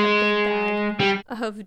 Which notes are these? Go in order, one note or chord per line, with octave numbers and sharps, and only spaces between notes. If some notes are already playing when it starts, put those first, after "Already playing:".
Already playing: G#3
G3